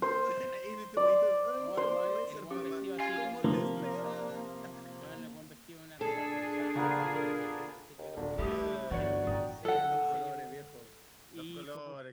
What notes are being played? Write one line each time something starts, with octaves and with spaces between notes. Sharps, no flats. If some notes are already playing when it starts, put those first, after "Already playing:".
C5
D5
C5
C#4 G4 D6
F5 G#5 C6
C3 F3 A#3
A#2 D4 G#4 A4
C#3 F3 A#3 B3
A#4
D#2
D#1 D3
G3 A3 D#4 E4 G4 D#6
G1 E3 F#3 F#4 C#5 D5 C#7
A2 E3 G5 A#5 D#6
A4 F#5